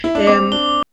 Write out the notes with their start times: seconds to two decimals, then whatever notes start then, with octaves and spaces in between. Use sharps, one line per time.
0.04 E4
0.15 D4
0.27 C4 D6
0.52 D4 G7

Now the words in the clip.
e,